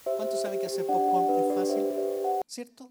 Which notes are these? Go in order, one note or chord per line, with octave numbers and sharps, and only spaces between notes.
G4 C5 E5
G4
G4
G4
D4 D5 F#5
G4 D5 F#5
D4 B4
G4 B4 D5
G4 C5 E5
G4
B4 D5
G4
D5 F#5